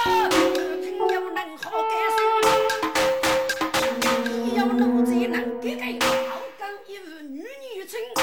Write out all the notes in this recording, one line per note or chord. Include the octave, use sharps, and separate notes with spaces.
C#4 F#4
D4 E4
F#4 G4 A4
G#5 C#6
A4
A#3 B3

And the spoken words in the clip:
听有能好改声，一有奴才能改改，好刚一日女女情，